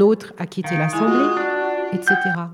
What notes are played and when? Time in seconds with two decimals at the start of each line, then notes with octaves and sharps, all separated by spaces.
0.64 D#3 F5
0.93 G#3 E4 G#5
1.06 F4 F#4
1.37 D4
1.59 F4
2.08 F#5 G5 G6